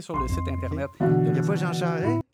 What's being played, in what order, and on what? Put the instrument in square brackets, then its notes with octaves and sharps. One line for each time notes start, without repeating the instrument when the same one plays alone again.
[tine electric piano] A#1 [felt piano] C6
[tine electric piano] F2
[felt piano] B2 D3 [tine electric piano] E3
[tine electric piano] A2 E4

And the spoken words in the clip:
sur le site Internet de Il n'y a pas Jean Charest?